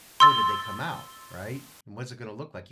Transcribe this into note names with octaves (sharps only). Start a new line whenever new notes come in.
C6 E6 A6